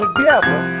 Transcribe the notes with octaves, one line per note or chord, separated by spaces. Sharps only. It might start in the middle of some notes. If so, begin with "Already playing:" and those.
D#6
F6
F#6
C2 C3 F3 G#6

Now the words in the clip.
together